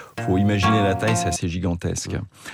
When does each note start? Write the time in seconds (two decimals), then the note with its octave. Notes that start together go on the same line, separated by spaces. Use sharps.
0.18 A#2
0.63 F#3 A#3 C#4
1.08 F3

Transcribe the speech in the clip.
faut imaginer la taille, c'est assez gigantesque.